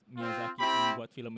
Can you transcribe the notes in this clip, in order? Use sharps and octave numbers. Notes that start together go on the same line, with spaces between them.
C4 F4
C4 E4 G4 B5